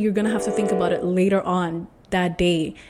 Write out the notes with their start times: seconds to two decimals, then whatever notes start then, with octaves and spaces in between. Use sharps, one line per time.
0.18 D3 E3 G4 A4 B4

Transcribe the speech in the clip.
You're gonna have to think about it later on that day.